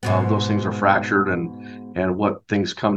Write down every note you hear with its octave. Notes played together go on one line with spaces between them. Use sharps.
G#2 B2 B3